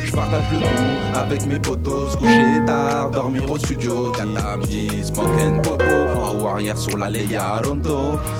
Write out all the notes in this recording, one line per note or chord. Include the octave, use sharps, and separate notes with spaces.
G1 G#2 C5 F#5 G5 C7
G2 A3 C4 E4 B4 D#5
A#3 A#4 A5
D#2 F4
C#5
F#4 C5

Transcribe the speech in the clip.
Je partage le tout avec mes potos. Coucher tard, dormir au studio. Gatam, smoke and popo. En haut arrière sur la Leia Ronto.